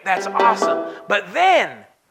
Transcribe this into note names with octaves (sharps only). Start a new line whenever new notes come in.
G3
G3
E3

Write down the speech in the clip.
That's awesome. But then